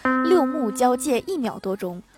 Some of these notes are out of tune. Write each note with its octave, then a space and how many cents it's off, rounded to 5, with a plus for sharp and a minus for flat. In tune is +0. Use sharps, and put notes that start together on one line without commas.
C4 -25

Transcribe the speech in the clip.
六目交界一秒多钟，